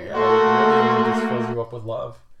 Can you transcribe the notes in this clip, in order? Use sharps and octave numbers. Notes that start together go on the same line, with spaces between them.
A3 A#3 F#4 A4 C6